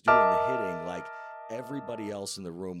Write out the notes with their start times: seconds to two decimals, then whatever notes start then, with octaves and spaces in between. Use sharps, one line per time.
0.08 A#4 D#5 E5 A5 D6 F6